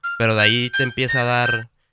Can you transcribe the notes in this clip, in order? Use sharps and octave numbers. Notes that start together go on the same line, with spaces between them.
F6
G6
G6
A#6
G6